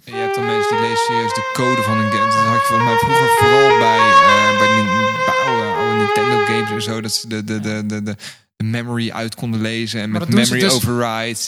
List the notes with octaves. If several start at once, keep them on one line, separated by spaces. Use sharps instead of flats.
G4
G#4
A#4
C5
C5
C#5
A#4
A#4
G#4
A#4
C#5
C5
C5
C5
C5
A#4
G#4